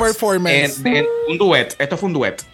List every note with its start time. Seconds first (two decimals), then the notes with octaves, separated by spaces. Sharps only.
0.85 B3
0.92 A4
0.99 A#4